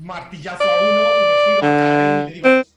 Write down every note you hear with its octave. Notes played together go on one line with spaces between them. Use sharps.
D5
D3
C4